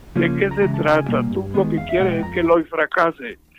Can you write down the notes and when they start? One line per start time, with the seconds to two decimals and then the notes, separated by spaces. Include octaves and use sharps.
0.16 C#3 F3 A#3 C#4
0.39 C#2
0.51 A#5
0.62 C#3 E3 G#3 A#5
0.74 A5
0.85 C#2 G#5
1.09 B2 G3 A#3
1.31 G2
1.54 D#3 G#3 B3
1.77 E2 F5
1.89 E5
2.00 B2 G#3 B3 F#5
2.12 G5
2.23 F2 A#5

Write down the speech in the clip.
¿de qué se trata? Tú lo que quieres es que Eloy fracase,